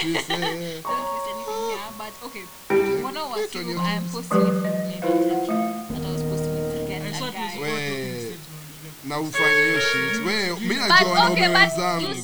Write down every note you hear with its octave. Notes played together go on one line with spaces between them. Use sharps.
C#5 A#5 C#6
G3 D7
F3
E3 F#3 G#3 G4 B4 D5
D#5
E4 F4 B4 C5 F5
F#5
A3 F5
D#1 D#3 A#3 B3 A#4
A4 C#5
A#4 C#5
E5